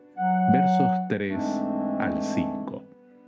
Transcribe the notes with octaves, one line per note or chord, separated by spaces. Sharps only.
F#3 F#5
G#2 E3 G#3 A3 C4 D4